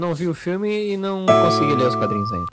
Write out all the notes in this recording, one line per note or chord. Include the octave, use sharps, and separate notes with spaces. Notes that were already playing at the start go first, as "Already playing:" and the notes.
A2 F#3 E5 D6